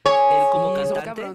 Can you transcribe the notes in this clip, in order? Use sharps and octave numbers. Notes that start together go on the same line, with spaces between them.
G#4 C#5 D6